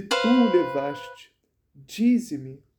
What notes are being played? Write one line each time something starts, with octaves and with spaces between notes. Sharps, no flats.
B4 C5 F5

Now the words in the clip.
tu o levaste, dize-me